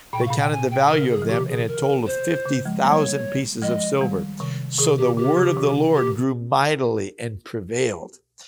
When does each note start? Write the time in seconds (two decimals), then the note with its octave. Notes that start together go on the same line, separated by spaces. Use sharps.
0.13 A#2 G5
0.21 C3
0.26 F5
0.30 A#2
0.39 G5
0.52 G#5
0.71 G5
0.90 C#3 A#4
1.10 G#4
1.22 F3
1.29 C3 D#3 G4
1.49 G#4
1.68 A#4
2.06 C5
2.46 C#3
2.65 F3 G#3
2.84 G3 A#3 C#5
3.62 F3 G#3 D#5
4.01 D#3 G3
4.40 C3 D#3
4.78 C3 D#3 G#4
4.98 G4
5.17 C#3 G4
5.37 C#3 F3
5.56 C3 D#3
5.96 G4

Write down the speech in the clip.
They counted the value of them and it totaled 50,000 pieces of silver. So the word of the Lord grew mightily and prevailed.